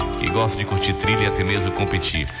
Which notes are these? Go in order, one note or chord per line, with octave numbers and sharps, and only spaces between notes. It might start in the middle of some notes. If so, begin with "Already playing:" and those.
Already playing: F2 D3 G3 F4 G4
G4
G4
A4
G4
F4
G4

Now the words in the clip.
que gosta de curtir trilha e até mesmo competir.